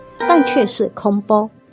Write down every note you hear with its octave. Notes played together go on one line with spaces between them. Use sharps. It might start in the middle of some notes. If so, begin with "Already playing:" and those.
B3 A#4 B4 G5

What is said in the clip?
但却是空钵，